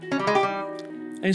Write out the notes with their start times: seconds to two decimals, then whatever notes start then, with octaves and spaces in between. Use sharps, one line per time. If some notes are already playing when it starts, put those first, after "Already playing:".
0.12 C#4
0.19 G3
0.27 G#3
0.35 G4
0.43 G3